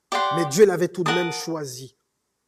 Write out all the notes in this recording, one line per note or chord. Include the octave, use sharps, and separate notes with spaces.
G4 D5 F#5 C6
A#4 F#5 A5 D#6